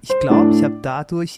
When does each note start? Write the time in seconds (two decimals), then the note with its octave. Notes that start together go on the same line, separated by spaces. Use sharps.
0.10 C5
0.30 A2 A3 D4 D5